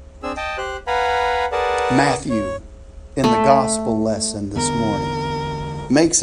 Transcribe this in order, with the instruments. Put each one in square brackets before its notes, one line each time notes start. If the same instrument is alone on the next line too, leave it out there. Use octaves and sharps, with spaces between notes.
[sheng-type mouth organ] C4 D4 G#4 E6
D#5 G5 A5
G4 C5 F#6
B4 F5 F#5 G#5 A#5 B5
G#4 A#4 B4 D5 F#5 A5
C#5
[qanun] A3
[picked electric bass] E2 D3 B3 [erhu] A#4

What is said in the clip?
Matthew, in the gospel lesson this morning, makes